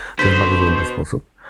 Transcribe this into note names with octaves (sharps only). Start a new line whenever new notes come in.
B2 D3 C5 B6